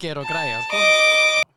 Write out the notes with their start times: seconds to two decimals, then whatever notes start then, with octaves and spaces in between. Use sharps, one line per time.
0.24 A5
0.71 D#5 D6